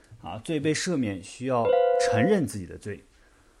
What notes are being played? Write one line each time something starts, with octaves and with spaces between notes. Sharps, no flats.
B4 C5 F5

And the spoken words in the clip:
啊，罪被赦免需要承认自己的罪